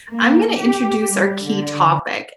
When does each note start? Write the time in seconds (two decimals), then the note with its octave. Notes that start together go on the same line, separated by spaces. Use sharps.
0.11 A#3
0.60 G4
1.09 G3
1.44 D3